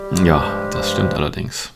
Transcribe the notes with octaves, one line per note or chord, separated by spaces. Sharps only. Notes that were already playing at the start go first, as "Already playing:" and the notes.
Already playing: G3 G4
G2 F3 G#3
G2 F3 G#3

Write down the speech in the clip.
Ja, das stimmt allerdings.